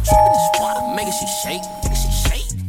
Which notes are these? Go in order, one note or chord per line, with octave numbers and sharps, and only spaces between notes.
D#5 G#5 A5